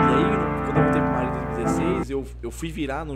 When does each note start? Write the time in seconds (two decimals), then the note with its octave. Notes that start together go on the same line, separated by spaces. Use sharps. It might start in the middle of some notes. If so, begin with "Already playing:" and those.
Already playing: F2 D3 A3 D4 E6
0.75 F2 D3 A3 D4
1.63 F2 C3 E3 A3